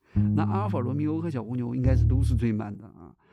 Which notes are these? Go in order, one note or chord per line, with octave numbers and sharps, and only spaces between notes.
G#2
D1